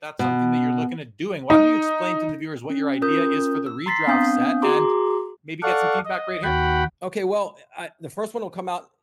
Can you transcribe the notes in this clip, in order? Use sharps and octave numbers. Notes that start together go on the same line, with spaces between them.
B2
D#4
C#4
C#4 F4 A#4 D#6 G6
E6
A#5 C6 A6 B6 C7
B3 C4 D4 F5 D#6 G6
F#4 G#4 A#5 C6 D6
A4 D5 F5 F#5 C#6
D#5
D#2 F#4 F#5 G5 B5